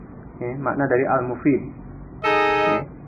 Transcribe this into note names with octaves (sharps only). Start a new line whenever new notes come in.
D#4 G#4 A4 D#5